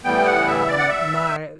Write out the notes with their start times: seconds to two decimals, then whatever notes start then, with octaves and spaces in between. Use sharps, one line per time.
0.04 A2 E3 G3 B3 G5
0.25 F#5
0.47 E5
0.68 D5
0.79 F#5
0.89 E5